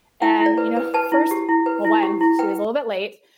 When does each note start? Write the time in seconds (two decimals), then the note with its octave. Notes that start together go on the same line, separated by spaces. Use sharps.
0.22 E4 G5
0.40 E4
0.46 D5
0.58 B4
0.77 B4
0.94 B4 A5
1.12 E4
1.31 G4
1.49 E4
1.66 B4
1.85 E4
2.03 G4
2.21 E4
2.39 B4 G5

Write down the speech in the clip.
and you know, first well, one, she was a little bit late.